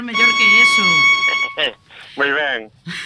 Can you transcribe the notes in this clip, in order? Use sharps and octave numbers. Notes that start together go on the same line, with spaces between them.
C#6 C#7